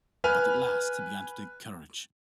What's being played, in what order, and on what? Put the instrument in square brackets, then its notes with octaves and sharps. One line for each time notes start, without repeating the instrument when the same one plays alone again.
[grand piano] B4 G#5 F6